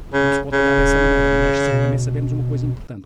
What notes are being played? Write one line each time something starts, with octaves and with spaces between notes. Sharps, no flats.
C#3
C#3
D#1
B2